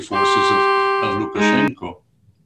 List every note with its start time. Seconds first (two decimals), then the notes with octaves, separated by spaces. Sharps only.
0.13 G4 C6
1.35 G#3 D#4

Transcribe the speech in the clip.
forces of, of Lukashenko.